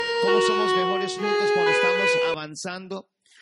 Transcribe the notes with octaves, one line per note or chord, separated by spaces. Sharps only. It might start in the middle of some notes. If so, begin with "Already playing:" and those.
Already playing: A#4
F#4
G#4
B4
B4